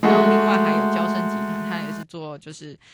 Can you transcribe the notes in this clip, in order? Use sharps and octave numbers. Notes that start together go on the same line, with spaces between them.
G#3 A3 F#4